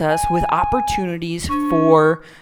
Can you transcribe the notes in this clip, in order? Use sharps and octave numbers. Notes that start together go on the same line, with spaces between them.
G#5
D4 C#6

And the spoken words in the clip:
us with opportunities for